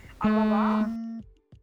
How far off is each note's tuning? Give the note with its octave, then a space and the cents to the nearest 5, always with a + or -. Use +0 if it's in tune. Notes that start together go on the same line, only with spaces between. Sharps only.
A3 -40